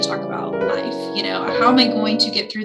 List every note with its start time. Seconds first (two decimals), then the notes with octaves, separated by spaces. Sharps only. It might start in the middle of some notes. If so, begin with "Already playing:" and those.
Already playing: C#3 E3 G3 D5
0.53 A#4
0.61 B4
0.69 C#3 F#3 C#4 E4 A#4 C#5
1.49 C#5
1.54 B2 A#3 D4 B4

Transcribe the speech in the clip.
talk about life you know how am i going to get through